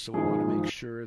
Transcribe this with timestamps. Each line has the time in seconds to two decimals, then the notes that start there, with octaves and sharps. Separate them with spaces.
0.14 G#1 G#2 F3 G#4
0.48 F3